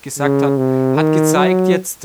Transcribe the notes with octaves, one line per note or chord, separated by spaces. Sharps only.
C#3
C3
D#3
F#3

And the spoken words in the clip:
gesagt hat, hat gezeigt jetzt,